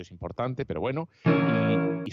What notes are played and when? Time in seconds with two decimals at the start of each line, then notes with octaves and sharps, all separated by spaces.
1.26 E3 C#4 E4 A#4